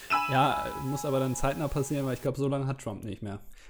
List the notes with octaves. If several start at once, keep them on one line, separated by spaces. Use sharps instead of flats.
G#5 B5 E6 D#7 E7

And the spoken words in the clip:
Ja, muss aber dann zeitnah passieren, weil ich glaube, so lange hat Trump nicht mehr.